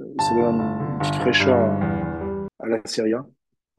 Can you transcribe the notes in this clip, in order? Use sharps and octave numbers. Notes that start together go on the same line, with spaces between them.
G1 A5
G1
G1
D3
G1
G1
G2
G1
E2
E2
G3